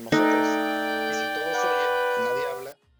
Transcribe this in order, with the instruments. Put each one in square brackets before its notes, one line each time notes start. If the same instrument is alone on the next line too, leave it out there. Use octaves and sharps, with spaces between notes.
[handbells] A3 A4 F#6 [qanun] D#4 [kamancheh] D5 G5
[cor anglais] B4 [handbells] F#5 D6